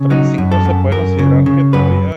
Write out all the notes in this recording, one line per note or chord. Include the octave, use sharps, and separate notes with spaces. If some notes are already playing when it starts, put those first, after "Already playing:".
Already playing: C#3
F#3 D#4
F#2
A4
F#2
F#2 A#4
C#3
C#3
F#2 B4